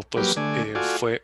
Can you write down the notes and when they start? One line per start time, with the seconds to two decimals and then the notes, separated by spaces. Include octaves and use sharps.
0.17 F#3 G3 A#3 G4 B4
0.37 D3 A3 D5 G#5
0.75 F4 F#4 A4 D5 G#5